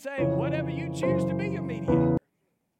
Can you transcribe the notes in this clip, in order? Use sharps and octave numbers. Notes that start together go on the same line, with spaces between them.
F2 C#3 E3 C#5
F#2 C#3 E3 C5
E2 C#3 E3 B4